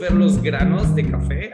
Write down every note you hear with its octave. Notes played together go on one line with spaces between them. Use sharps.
E3 G3
A#2 F3
D#3 F#3
G2 D#3
C#2 F#2